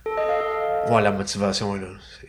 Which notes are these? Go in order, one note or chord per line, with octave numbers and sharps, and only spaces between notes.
A4
D#5
F5
A4